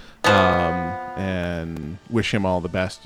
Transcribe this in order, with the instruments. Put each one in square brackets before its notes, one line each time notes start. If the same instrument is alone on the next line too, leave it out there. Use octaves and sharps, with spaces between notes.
[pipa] F3 B3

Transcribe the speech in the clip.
Um, and wish him all the best.